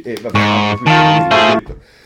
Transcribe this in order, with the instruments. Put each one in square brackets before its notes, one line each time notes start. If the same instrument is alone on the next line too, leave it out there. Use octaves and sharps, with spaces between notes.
[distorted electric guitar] G#2 [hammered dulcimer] C#6
[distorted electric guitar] D#3 [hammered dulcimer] F4 A5
[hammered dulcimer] A3 [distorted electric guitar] G#4 C5